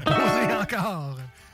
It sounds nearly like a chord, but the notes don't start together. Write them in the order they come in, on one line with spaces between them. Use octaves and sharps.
D#4 E5 F#4 D4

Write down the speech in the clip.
poser encore.